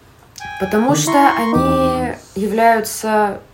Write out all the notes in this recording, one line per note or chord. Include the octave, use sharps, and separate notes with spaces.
G5 G#5
D3 D#3
E4 A#5 C6 C#6
E2 D#4 G4